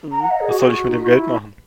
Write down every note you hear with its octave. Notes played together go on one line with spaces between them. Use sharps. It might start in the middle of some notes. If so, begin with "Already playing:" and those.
A#5
F#5
D#5
G#4
F#4
G#4
F#4
D#4
F#4
E4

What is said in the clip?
Mhm. Was soll ich mit dem Geld machen?